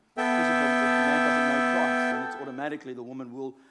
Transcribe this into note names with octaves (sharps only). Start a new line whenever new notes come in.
B3 A4 E5 G5